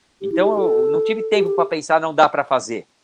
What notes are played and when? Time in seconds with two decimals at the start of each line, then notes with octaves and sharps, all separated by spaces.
0.22 G4
0.32 E4
0.40 G4
0.54 G4
0.58 A4
1.35 G4
1.47 G4